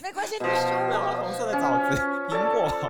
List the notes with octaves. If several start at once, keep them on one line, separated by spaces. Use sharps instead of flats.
B2 F3
C#4
A4 D5 A5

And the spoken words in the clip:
没关系，你说。我想说红色的枣子， 苹果